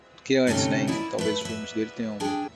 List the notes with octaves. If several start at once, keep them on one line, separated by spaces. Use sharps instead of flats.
D2 C3 A3 C#4 D#4
E4 D5 D#5
A3 B4
B4 E5
D4 G#4 G5